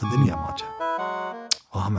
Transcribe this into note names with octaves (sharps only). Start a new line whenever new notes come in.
G#5 C#6 D6
C#4
A4
E4 B4 E5
F#3 G#3 F#5
A#3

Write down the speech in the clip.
الدنيا ما جاء. فاهم